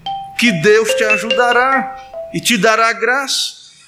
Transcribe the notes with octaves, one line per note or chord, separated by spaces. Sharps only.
G5 G7
E5
C5 F7
E7
C5 F7
F7
G5 A#6
E5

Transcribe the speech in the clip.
que Deus te ajudará e te dará graça.